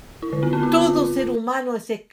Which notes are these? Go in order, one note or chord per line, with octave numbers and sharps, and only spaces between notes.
E4
D3
B3
C4
F4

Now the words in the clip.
Todo ser humano es,